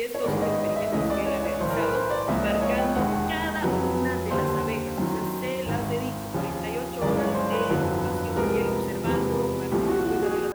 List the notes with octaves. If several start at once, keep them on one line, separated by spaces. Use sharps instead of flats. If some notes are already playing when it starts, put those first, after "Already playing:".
C#5
A1 G#2 D#3 G#3 B3 D5
D#5
D#5
E5
C#2 C#3 E3 A3 D#5
D5
C#5
C#5
B1 A2 E3 C5
A#4
B4
C5
D5
C#2 C#3 F3 A#3 E5
D#5
C#5
G5
E1 D#2 D#3 G#3 F#5
F2 C#3 F#3 B3
D#2 D3 G3 A#3 C5
F#2 D#3 F#3
G#1 G#2 D#3
D#2 C#3 F3
G1 F#2 C#3 E3 G#3 D5
C#5
C5
B4
G1 F2 D3 F#3 B3
C2 C3 F3 G#3 B3 A#4
E2 C3 F3 G#3 B3
C2 A#2 F3 A3 G4
F#4
F#4
G#4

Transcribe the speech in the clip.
estos son experimentos que él ha realizado marcando cada una de las abejas, o sea, se las dedico, 48 horas de filmación y él observando después de haberlas